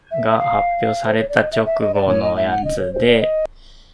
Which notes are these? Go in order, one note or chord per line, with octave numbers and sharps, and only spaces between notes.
E5
E5
F5
C5
C#5
D5
D#5
E5
E5
D#5
D5
C#5
D#5
E5
F#5
D#5
C#5
C5
D5
D#5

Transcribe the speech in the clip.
が発表された直後のやつで、